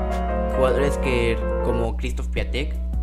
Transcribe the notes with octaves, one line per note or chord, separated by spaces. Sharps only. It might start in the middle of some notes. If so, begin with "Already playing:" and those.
Already playing: A2 F#3 D#5 F5 F#5
C#5 F5
A2 C5 D#5
C5 D#5
F#3
A#4 C#5
A2 A4 C5
F3 C5
A#4
A4
F#4 A#4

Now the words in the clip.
jugadores que como Christoph Piatek,